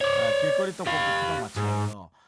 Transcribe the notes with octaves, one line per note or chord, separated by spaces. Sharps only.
C#5 D5
G4 F5
G#2